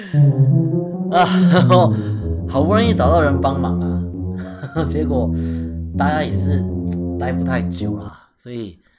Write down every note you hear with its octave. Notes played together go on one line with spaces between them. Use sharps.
D3
C#3
C3
E3
F3
F#3
G3
F#3
F3
B2
A2
G#2
E2
F2
F#2
G2
F2
E2
F2
F#2
F2
F#2
E2
F#2
F2
G2
F#2
F2
G#2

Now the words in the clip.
啊！然后好不容易找到人帮忙啊，结果大家也是待不太久啦，所以